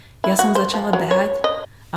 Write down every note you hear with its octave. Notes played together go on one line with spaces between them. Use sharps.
E4
F#4
C5
F3
F#3
C#5
D#5